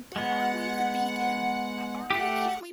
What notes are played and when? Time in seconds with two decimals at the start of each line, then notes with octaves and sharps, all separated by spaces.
0.16 G#3 B3 F#5
2.10 A3 G4 F#5